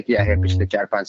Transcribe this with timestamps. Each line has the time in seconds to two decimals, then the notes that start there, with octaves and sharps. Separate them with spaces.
0.18 G#2
0.27 E2
0.36 F#2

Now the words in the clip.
किया है पिछले चार पाँच